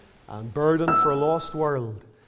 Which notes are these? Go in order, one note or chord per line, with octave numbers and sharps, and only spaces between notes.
E6